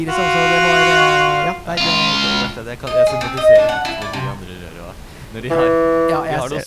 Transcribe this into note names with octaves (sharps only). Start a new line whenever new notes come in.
F4 F#4
C#2 F4
D#5
G#4
C4
D#5
D4
F#5
E4
D5
C3
E3